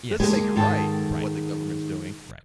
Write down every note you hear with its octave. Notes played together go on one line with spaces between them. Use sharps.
D2 G#3 A#3 G4 G#5
G#2 D#3 G#4 A4 G5 A5